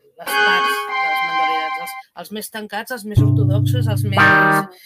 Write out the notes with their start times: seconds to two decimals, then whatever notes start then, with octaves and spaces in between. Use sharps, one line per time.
0.30 G#4 G#5 C#6 F#6 G6
0.89 G5 C6
3.17 G#2 C3 D4
4.17 D#3 G3